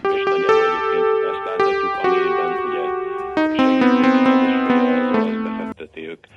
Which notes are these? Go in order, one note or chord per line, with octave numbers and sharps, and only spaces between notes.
G4
G4
A4
G4
F#4
D#4
C4
B3
C4
C4
B3
A3